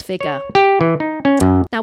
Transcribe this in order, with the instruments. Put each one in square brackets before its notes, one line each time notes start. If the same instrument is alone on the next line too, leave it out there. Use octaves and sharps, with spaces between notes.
[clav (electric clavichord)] C#5
G4
E3
D#4
C#4
F#2